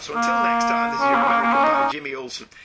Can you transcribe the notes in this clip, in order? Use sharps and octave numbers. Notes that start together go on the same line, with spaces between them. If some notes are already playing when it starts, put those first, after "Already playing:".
A#3
C#4
A#3
C#4
A#3
A#3
C#4
D#4
C#4